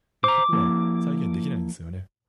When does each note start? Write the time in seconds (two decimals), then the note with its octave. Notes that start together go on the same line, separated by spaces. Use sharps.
0.24 C5 A#5 D6
0.53 F3 A#3 E4